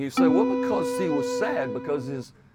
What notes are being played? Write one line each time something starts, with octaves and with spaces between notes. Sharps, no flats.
C4 B4